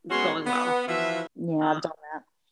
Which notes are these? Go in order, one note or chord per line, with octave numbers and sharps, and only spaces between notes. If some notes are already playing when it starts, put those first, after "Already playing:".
G#3 B3 C#4 F#4 C#5 C6
B3
E3 F3 F4 F#4 E5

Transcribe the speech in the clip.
going well. Yeah, um, I've done that.